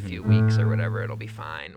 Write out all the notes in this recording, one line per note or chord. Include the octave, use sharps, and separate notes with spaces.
A2